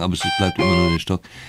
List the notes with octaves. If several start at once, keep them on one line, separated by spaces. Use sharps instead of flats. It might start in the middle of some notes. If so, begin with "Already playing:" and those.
G5
F4 G4 C#5 C6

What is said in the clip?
aber es bleibt immer nur der Stock,